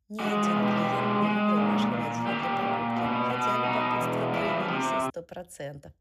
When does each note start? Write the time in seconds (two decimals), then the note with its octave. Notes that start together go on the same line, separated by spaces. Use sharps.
0.20 G#3 F#4
0.43 F4
0.54 B2
0.66 G4
0.89 G#3
1.23 G#3
1.57 A#2
1.92 A#2
2.26 A#2 G4
2.61 A#2
2.95 B2
3.30 B2
3.64 B2 D#4
3.99 E2
4.33 F3 E4
4.68 C3